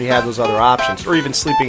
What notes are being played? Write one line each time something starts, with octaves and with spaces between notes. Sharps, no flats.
C5 E5 G5
G#4
C5 E5 G5
B4
A5